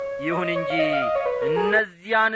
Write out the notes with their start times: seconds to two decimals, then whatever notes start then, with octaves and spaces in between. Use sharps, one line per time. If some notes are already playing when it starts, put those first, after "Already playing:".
Already playing: C#5
0.31 D#5
0.55 C#5
0.70 F5
0.79 D#5
0.93 F5
1.02 D#5
1.15 C#5
1.26 B4
1.42 A#4
1.56 G#4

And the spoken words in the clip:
ይሁን እንጂ እነዚያን